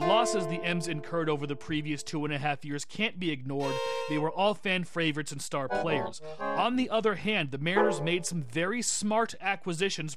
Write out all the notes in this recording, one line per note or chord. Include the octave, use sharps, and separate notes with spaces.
A3 F4
A#4 C5
D#2 G3 G#3 B4 F#5 G#5
A#2 F#3 G3 A3
D#3
C#3 G#3 G#4 C5 C#5 G5
G#2
F4 G#4 A4 B4 C5 D5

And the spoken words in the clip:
losses the M's incurred over the previous two and a half years can't be ignored. They were all fan favorites and star players. On the other hand, the Mariners made some very smart acquisitions